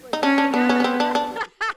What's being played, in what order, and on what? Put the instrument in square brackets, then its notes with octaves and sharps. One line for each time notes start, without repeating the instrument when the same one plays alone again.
[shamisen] D#4
[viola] C#4 [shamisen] D4
[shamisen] D4
[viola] B3 [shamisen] D4
[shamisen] C#4
C#4
C4
D4
D4